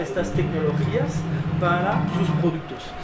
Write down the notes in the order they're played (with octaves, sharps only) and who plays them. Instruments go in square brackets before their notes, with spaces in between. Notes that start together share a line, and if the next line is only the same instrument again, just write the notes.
[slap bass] G2
D3 D#3 F3
G2
D3
G2 D3 E3
D3
G2
D3
G2 D3 E3
D3 E3 F#3
G2 F3 G3
D3
G2 E3 F#3
D3 D#3 F3